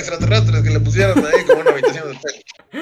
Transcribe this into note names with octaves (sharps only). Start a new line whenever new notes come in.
A1 E3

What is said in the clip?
extraterrestres que le pusieron ahí como una habitación de hotel.